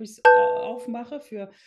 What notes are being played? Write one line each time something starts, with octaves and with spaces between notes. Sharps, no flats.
B4 A5 G6